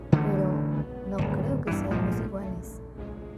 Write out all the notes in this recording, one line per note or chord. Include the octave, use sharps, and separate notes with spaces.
D3 E3 A3
D1 G1
G2 E3
A#1 G#2 F3